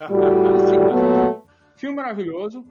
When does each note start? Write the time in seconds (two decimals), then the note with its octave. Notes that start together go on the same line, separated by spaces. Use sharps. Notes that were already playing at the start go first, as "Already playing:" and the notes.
0.10 A2 G3 F#4
0.91 A#2 F#3 A3 B3